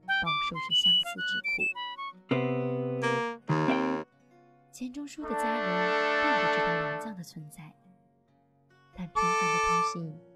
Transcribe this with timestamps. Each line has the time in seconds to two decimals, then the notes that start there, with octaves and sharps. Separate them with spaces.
0.08 G5
0.26 D6
0.55 C6
0.71 F#7
0.83 F#7
1.05 F5
1.17 F#6
1.44 D7
1.59 E7
1.75 B5
1.97 C#6
2.31 C3 B3 C4
3.02 A#3
3.49 D#2 D#3
3.68 C4 E5 G5
5.23 A3 D4 A4
9.17 A4 D6